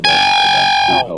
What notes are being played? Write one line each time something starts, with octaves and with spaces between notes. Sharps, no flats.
G5 G#5